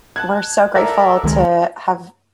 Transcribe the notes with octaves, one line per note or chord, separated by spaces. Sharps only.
A5 F#6 G#6
A4 A#4 D5 E5
C#2 D#3 G#3 A#4